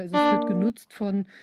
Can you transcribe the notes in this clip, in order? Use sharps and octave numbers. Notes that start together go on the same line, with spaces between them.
A#3 D4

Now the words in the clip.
Also es wird genutzt von